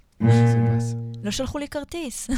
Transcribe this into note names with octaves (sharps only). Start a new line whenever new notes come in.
A#2